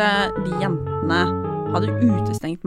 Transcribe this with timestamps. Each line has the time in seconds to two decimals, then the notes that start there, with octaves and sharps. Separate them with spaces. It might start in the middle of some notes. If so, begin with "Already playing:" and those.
Already playing: F#3
0.15 G#1 A4
0.36 D#3 B4
0.52 G#4
0.58 C#3 A4
0.79 F#2
0.87 A4
1.02 F#2
1.16 A4
1.23 F#3
1.44 D#3 G#4
1.66 G#2 A4
1.87 G#2 C#5
2.09 A3 G#4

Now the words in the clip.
uh, de jentene hadde utestengt